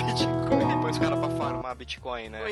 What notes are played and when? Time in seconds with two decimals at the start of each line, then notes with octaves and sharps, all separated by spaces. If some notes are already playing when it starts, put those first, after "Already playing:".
Already playing: E2 B2
0.20 E4
0.52 C#4
0.61 E2 B2 D#4
1.01 E4
1.42 B2